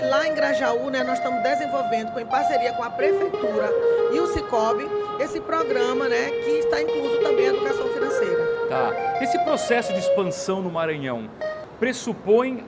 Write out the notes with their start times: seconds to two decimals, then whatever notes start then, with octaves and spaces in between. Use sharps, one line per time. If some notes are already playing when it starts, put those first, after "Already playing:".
Already playing: D#5
1.00 D#5
1.07 F5
2.31 G5
2.36 F5
3.01 G4
3.34 G#4
3.44 D#5
3.51 C#5
3.59 C5
3.66 A#4
3.82 A#4
3.98 G#4
4.14 G#4
5.60 A#4
5.70 G#4
5.82 A#4
6.88 A#4
7.05 A#4
7.21 G#4
7.38 G4
7.53 G#4
7.70 A#4
7.86 A#4
8.01 G#4
8.10 C5
8.18 A#4
8.75 C5
8.83 A#4
8.92 F5
8.98 G5
9.15 F5
9.30 F5
9.47 D#5
9.61 D#5
9.69 C#5
9.89 C#5
11.41 D#5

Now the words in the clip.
lá em Grajaú, né, nós estamos desenvolvendo, com, em parceria com a Prefeitura e o Cicobi, esse programa né, que está incluso também a educação financeira. Tá. Esse processo de expansão no Maranhão, pressupõe